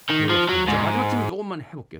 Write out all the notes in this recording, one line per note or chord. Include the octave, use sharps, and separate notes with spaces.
D#3
F3
F#3
G#2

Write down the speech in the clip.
놀랍습니다. 자, 마지막 질문 요것만 해볼게요.